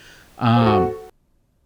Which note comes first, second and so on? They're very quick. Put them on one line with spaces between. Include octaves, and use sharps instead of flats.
C5 A4 F#4